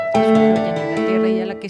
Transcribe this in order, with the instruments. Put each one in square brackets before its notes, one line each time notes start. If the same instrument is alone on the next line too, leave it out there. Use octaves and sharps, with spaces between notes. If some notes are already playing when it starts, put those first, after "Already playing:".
Already playing: [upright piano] E5
[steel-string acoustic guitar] A3 [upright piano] G5
[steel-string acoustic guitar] D3 [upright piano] E5
[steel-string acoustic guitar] D3 [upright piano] D5
[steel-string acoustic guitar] E4
A3